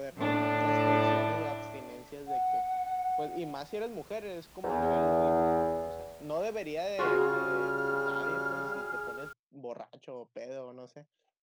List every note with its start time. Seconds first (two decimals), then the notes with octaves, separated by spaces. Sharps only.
0.16 A2 D4
2.28 F#5
4.64 E2
6.99 C#3 G3 F4 F#4 G#4 F6